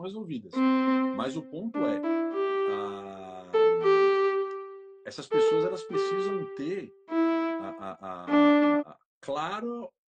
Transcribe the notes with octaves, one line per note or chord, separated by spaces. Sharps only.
C4
D4
E4
G4
A4
G4
A4
G4
E4
D4